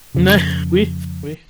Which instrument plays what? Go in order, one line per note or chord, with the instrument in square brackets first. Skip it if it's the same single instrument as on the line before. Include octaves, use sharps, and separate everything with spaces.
[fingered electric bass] F2 C#3